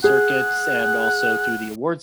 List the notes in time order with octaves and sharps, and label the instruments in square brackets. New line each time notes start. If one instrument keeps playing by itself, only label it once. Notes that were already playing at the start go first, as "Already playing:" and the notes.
[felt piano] G#4 [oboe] F#5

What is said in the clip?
circuits and also through the award